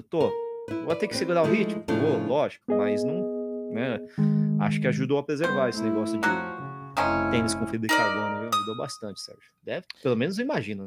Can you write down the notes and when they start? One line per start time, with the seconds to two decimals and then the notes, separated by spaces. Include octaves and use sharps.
0.20 A#4
0.68 E4 B4
0.90 B4 D5
1.11 C4 G4 B4
1.44 F3 G#3 A3 D#4 E4
1.88 A2 C#3 F3 A3 D4 F4
2.68 B3 G#4 D#5
4.18 D#3 G#3
5.44 G3 B3 C5
5.72 A3 E4
6.23 F3 F#3 F#4
6.61 C#3
6.97 F1 D#3 F3 C#4 E4
7.89 D#4 A#4 D5
8.52 D#6